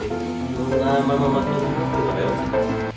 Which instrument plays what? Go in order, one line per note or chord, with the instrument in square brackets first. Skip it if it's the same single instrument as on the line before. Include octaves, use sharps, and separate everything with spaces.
[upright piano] E2 F4 A4
E2
C3
E2
C3 A4 C5
E2
C3
E2
G3
G3
C2
C3
C2 G4 A#4
C2
G3
C2
A#1 A4 C5
A2